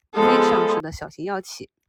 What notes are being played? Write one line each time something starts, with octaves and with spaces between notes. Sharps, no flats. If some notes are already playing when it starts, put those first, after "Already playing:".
F3 G#3 B3 A4